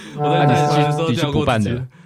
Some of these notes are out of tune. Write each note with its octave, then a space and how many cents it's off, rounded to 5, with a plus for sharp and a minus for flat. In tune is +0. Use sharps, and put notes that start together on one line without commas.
D3 +10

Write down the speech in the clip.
我在带团的时候掉过自己的。